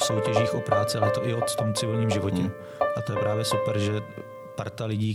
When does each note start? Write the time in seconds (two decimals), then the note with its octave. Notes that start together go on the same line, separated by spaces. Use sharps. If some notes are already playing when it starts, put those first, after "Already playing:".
0.01 D5
0.10 C5
0.16 A4
0.25 C5
0.36 D5
0.72 D5
1.02 D5
1.06 C5
1.42 D5
1.58 D5
1.77 C5
1.93 A4
2.11 D5
2.81 D5
3.16 C5
3.51 C5